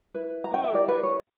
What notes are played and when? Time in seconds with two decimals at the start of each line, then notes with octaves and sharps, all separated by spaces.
0.14 E4 B4
0.44 A#5
0.54 G5
0.64 E5
0.73 E4 G4 A#4 D5
0.88 B4
1.03 C#5